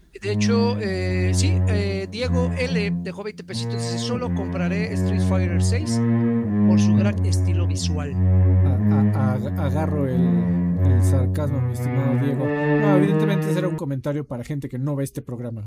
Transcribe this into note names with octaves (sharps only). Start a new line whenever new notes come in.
G#2
F#2
F2
A#2
F2
F#2
F#2
A#2
G#2
F#2
F2
F#2
G#2
F#2
F2
F#2
B2
B2
D3
D#3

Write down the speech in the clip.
De hecho, eh, sí, eh, Diego L dejó 20 pesitos. Dice: Solo compraré Street Fighter 6 por su gran estilo visual. agarro el, el sarcasmo, mi estimado Diego. No, evidentemente ese era un comentario para gente que no ve este programa.